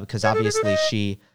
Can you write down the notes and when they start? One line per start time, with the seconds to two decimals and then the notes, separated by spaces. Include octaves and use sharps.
0.23 C#5
0.33 A4
0.44 G#4
0.54 A4
0.64 D#5